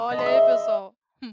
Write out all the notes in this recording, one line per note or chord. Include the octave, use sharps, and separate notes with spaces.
D#5
C6
E5